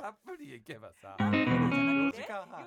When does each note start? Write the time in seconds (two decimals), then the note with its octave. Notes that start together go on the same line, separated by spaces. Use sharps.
1.20 G#2
1.33 C4 D#4
1.47 E2 B2
1.72 C#4